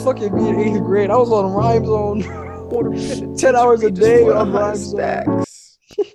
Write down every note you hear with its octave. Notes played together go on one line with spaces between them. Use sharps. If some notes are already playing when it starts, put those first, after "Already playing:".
Already playing: A1 A2
A#1 A#2 F3 A3
F1 F2 C3 F#3
F2 C#3 A3 C#4 F#4
F#1 F2 C#3 F3 C4
A2 F#3 A3 C#4